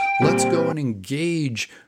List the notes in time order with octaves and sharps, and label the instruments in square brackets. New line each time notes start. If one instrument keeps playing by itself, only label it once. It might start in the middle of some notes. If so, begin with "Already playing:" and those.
Already playing: [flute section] G5
[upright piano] A#2 G3 C4 G4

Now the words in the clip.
Let's go and engage